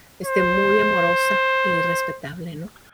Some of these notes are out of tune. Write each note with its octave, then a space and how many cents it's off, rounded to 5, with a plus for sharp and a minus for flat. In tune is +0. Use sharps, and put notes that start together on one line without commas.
C5 +15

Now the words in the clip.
este, muy amorosa y respetable, ¿no?